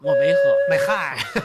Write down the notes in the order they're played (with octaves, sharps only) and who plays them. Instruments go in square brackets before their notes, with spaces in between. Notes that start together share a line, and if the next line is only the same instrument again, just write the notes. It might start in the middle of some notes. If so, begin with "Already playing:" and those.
[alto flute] C#5